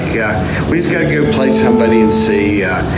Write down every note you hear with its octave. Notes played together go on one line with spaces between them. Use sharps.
D2
A3 A4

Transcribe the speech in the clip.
Uh, we just got to go play somebody and see. Uh,